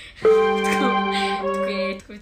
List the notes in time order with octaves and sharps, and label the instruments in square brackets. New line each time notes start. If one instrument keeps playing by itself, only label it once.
[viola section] G3 G5 C6 [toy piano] A4
[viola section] G3 C#5